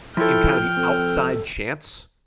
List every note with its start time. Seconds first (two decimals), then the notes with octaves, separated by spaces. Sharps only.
0.17 F3 E4 A4 C#5 G5 F6
0.77 C4 A4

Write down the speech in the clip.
in kind of the outside chance